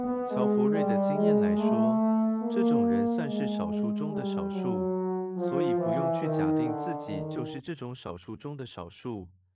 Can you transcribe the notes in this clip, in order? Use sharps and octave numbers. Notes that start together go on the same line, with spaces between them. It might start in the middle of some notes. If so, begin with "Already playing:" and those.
Already playing: B3
G#3
G3
G#3
A3
A#3
G#3
G#3
G3
F#3
F3
E3
D#3
D3
D#3